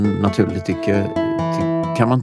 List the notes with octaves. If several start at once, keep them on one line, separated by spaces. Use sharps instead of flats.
A4
A3
A3
E4
A4
E4
E3
E4
E4